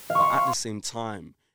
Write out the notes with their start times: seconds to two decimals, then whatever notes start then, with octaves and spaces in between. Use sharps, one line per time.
0.10 F5
0.15 C#6
0.20 C6